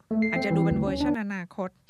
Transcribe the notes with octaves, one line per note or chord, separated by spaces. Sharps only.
A3
C7
C4
E3
D2
C#4
D4